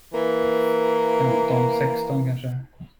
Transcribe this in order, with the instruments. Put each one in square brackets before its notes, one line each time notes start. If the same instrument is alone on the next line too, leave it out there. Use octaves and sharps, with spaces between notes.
[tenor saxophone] E3 [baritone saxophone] A#3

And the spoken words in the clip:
15, 16 kanske?